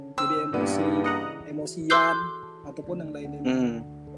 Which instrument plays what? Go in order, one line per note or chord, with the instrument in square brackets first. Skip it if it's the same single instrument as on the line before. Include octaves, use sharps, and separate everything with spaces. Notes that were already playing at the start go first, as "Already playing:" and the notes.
[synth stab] C4 [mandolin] E6
[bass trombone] G2 [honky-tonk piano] A#2 B3 E4
[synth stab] D#5 F#5 A#5
[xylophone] C6 D6 E6 F#6 G6 C7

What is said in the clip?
jadi emosi emosian ataupun yang lain-lainnya hmm.